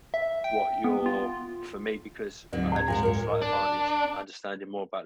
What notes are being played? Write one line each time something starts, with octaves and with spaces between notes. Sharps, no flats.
E5
G5
B3
F4
D2 G#2 D3 F#3
A2 G#6
G2 F3 F#3 G#3
A#4 C#5
D4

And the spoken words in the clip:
what you're for me because I had a sort of slight advantage understanding more about